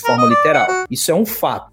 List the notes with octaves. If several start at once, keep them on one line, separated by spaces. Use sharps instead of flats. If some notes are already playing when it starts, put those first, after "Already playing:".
A#4
D#5
D5
F#5
F#4